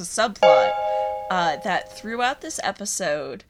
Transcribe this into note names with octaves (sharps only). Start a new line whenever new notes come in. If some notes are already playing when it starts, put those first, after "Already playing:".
C5 D#5 G#5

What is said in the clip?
a subplot uh, that throughout this episode,